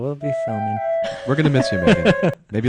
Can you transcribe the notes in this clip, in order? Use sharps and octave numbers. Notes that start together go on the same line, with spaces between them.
E5
G5
E5
C#5
E5
C#5
C5
C#5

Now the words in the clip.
we'll be filming. We're gonna miss you, Megan. Maybe